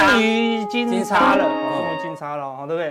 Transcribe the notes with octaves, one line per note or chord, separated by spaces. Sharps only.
G#4
C4 C#4 D#4 C#5 D#5 A#5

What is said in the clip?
于金叉了，好，终于金叉了，好，对不对？